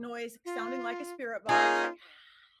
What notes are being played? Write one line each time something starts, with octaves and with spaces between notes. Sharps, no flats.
F4
A#3 C#4 D#4 F4 G#4